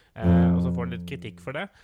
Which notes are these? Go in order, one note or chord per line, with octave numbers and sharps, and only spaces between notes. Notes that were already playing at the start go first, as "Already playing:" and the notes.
F2